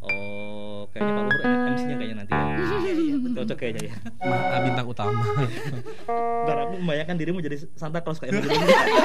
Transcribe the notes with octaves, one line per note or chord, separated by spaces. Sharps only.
D7
G#3
G#6
B3
D2
F2 F#3 F#5
G#4
A#3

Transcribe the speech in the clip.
Oh, kayaknya Pak Luhur MC-nya kayaknya nanti ya. Iya, iya, betul. Cocok kayaknya ya. Ma- ah, bintang utama. Ntar aku membayangkan dirimu jadi Santa Claus kayak begini.